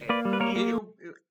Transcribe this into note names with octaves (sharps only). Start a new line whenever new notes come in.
A#3 B4 D5
G3
B4
A#3 A#4 C#5
A#3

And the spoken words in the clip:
eróticos sim. É. E eu, eu,